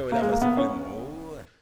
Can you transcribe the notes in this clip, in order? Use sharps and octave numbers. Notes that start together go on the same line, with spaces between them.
A#3
G#3
A#3
B3
C#4